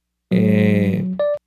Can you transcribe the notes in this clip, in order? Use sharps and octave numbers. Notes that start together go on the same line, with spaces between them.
F#3
D5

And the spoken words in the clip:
eh,